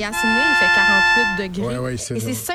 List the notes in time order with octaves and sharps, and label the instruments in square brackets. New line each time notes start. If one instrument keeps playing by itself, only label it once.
[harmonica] F4 A5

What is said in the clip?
Et à Sydney, il fait 48 degrés. Et c'est ça.